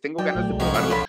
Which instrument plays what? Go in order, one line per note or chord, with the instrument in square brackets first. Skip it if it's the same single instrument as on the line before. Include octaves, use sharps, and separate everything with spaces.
[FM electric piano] F#3 D5 [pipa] G5
[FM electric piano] A#1 A3
C2 G#3
[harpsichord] G#2 C#3 F3 [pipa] F#3
[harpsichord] C#4 A4 B4 [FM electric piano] F5 F#5 D6
[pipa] C#3 F4 B5